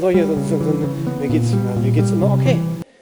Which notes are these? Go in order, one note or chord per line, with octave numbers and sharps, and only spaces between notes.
G3
C#3
E3
C#3
B3
A#2
G3
A#2
G3
C3
E3